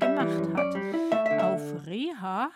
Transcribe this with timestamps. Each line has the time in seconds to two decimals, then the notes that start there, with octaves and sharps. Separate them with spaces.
0.02 G3 E5
0.20 E3
0.38 F#2
0.57 C#4 D5
0.75 G3
0.94 E4
1.12 A3 E5
1.26 E5
1.31 D3
1.39 E5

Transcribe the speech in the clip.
gemacht hat. Auf Reha